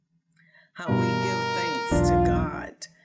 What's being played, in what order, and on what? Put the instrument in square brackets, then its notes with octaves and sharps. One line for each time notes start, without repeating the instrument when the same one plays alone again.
[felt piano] G2 B2 [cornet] A#4
[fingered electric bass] B1 E2 [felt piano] D4 [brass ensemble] F4